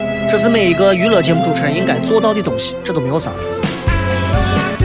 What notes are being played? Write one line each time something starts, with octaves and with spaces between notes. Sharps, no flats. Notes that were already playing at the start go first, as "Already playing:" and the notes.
Already playing: E2 C3 G#3 E5
C3 F3 A3 C4 E5
F5
E5
D5
E2 C3 F3 C5
B4
D5
C5
A2 G#3 C4
D5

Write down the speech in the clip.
这是每一个娱乐节目主持人应该做到的东西，这都没有啥。